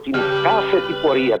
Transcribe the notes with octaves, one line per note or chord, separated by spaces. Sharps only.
C#3 G3 G4 B4 F6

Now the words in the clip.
την κάθετη πορεία